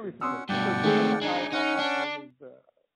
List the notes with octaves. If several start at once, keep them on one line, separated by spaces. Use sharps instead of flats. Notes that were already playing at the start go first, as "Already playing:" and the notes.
C#4 F#5 C6 D#6 E6
G2 B2 D5 F#5 G5
D#3 G#3 A3 C4 G#4
D4 D#4 G#5
C#4 D#4 F#5
D4